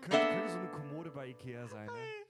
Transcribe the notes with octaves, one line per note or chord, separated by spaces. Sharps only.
A#3 B3 D4 A4 E5 F#5